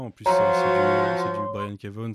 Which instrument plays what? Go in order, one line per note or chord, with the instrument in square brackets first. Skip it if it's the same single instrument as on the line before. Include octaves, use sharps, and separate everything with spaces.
[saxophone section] F3 F#3 [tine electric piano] C#5 [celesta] A#5 [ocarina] C6